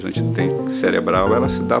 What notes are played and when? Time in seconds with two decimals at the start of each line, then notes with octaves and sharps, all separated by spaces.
0.16 A#2 E3
0.39 C#3 G4 A#4
0.59 C4
0.85 A#3 D#4
1.26 F#2 F#3 B3 A4 F6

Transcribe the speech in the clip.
gente tem cerebral, ela se dá